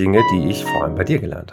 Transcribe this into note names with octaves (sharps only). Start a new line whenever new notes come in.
C#3 F#3 B3 D#4 B5
A#5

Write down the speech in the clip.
Dinge, die ich vor allem bei dir gelernt